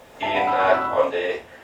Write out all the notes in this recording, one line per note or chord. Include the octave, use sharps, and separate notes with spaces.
E5 A5
F#5 B5
B5 E6
C#6 F#6
B5 E6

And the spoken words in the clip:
in uh, on the